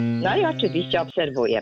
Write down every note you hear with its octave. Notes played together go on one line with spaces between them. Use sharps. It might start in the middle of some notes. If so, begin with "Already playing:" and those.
Already playing: A#2
C3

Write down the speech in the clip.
No i oczywiście obserwuję.